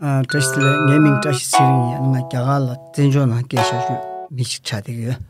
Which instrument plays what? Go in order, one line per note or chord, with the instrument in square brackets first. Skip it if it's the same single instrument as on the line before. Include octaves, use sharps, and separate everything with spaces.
[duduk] C3 [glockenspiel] F#6
[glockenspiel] E6 F#6 D#7
[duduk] G#3
F#4
[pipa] E3 F#5 C#6
F#3 A3 F#4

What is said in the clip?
tashile ngeming tashi siringi nga kyaga la tenjo na kesha shu mishik chadigiyo.